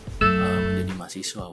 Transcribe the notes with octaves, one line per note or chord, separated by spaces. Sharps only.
F#2 A3 E6